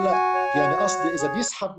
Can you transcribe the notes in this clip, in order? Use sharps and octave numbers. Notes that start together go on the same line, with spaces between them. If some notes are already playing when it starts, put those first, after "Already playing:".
Already playing: F#4
G#5
C#5
F#4
C#5
C#5
G#4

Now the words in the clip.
لا. يعني قصدي إذا بيسحب